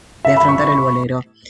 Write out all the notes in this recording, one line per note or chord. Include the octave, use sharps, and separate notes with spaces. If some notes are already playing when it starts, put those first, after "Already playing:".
E5
B5
C#6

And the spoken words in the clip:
afrontar el bolero.